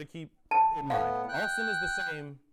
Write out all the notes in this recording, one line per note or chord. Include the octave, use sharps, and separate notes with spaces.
A5
A2 B3 F5
G5 F#6